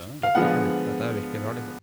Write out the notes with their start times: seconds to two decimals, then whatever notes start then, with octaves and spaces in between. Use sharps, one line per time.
0.23 F5
0.35 D3 F3 G#3 B3 F#5